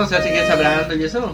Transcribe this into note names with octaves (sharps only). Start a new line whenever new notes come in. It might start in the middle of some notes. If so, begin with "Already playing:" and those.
C2 F3 D#5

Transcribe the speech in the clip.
O sea, seguías hablando y eso.